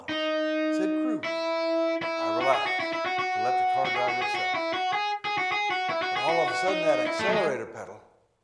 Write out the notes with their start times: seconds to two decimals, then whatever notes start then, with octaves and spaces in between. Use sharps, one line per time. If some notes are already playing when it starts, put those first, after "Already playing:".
0.09 D#4
1.24 E4
2.03 E4
2.41 F#4
2.54 G#4
2.67 F#4
2.80 E4
2.93 E4
3.06 F#4
3.19 F#4
3.86 F#4
3.96 G#4
4.09 F#4
4.22 G#4
4.35 F#4
4.55 E4
4.74 F#4
4.93 G#4
5.25 G#4
5.38 F#4
5.52 G#4
5.71 F#4
5.90 E4
6.02 F#4
6.17 G#4
6.29 F#4
6.48 F#4
6.68 D#4
7.07 E4
7.19 A3
7.28 F#3
7.32 G#3